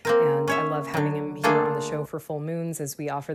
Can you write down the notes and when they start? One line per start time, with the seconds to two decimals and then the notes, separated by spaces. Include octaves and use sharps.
0.05 A#3 C4 A#4
0.48 C#4 C#5 E5
0.94 D3 F#3
1.44 A3 A#3 D4 F4 G#4 A4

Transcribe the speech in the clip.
And I love having him here on the show for full moons as we offer